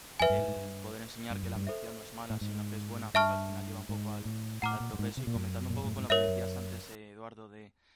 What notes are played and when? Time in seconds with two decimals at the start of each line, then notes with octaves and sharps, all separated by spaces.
0.20 F2 B4 E5 G#5
0.30 G2
0.38 G#2
0.48 G#2
0.56 G2
1.30 G2
1.43 F#2
1.55 G2
1.67 A4 C5 E5
2.30 A2
2.41 G#2
3.14 G2 E5 A5 C#6 F6
3.89 G#2
4.25 A2
4.62 A2 F#5 A#5 D6 F6
4.80 A#2
4.93 G2
4.99 G#2
5.17 C3
5.27 A#2
5.35 F#2
5.70 A#2
5.84 A2
5.97 G#2
6.10 G2 A#4 C#5 E5
6.28 F#2